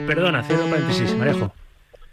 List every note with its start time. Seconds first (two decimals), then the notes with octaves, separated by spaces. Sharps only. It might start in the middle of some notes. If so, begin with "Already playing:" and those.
Already playing: D3
0.50 E3
0.89 F#3
1.05 F#3
1.09 A3
1.29 F#3